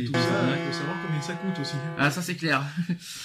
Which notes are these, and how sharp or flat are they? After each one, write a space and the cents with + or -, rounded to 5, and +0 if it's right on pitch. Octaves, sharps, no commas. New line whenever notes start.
E3 +35 F#4 +0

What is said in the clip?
des, tout des ça, arnaques. faut savoir combien ça coûte aussi. hein. Ah ça c'est clair.